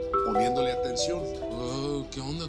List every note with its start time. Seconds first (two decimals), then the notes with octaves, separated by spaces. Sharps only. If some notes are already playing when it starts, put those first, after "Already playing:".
Already playing: B4
0.14 G4 E6
0.35 B4 F#5
0.57 B4
0.77 B4
0.99 D5
1.21 G4
1.42 E4 E5
1.64 E4
1.85 E4